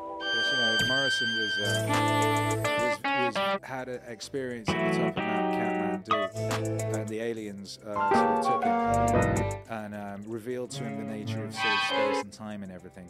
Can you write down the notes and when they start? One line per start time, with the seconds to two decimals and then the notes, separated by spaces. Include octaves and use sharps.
0.24 G6
1.88 D4
2.65 D4
3.05 C#4
3.36 G3
4.68 E3 F#3 A3 E4 F#4
5.17 F#3 D#4 G4
6.11 D5 E5 C#6 D#6
7.96 A5 C6 F6
8.11 A#3 G4 G#4 B4 C#5
8.44 G5 C#6
8.63 A#3 F5 F#5
9.14 E1 B1 E2 B4 D#5
10.70 C#3
11.22 A2
11.57 G5 A5 B5 C#6 D#6 G6
11.92 C#4 G#4 A4 B4 C5